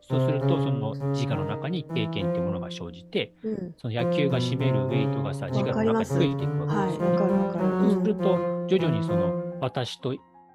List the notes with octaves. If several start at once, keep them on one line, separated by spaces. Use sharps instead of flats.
C3
C#3
C#3
D#3
E3
F3
F3
B2
C3
C#3
C3
C#3
D3
D#3
F3
G3
F#3
F3
E3
F3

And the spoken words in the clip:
そうすると、その自我の中に経験っていうものが生じて、うん。その野球が占めるウェイトがさ、自我の中に増えていくわけはい、ですよね。わかるわかる。そうすると、徐々にその、私と